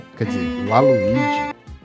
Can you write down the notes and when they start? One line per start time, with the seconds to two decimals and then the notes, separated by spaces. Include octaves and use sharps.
0.25 B3
0.69 C5
1.15 D4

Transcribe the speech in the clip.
Quer dizer, o Waluigi